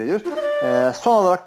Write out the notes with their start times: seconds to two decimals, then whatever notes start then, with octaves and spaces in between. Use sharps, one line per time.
0.24 F4
0.30 D4
0.36 D#5
0.41 D5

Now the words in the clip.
ediyoruz. Ee, son olarak